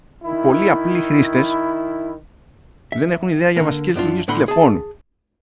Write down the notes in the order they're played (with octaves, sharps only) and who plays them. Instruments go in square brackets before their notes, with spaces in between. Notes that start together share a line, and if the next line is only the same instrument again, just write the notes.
[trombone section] D#3 E4
[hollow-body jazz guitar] E5
D3 A#3
F#2 D4 F4
A2 D3 F#5 B5 C6
G#4 A5